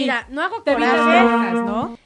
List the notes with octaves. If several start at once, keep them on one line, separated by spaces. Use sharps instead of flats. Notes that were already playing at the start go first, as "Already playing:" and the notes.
A#3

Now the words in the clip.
mira, no hago Te corajes. broncas, ¿no?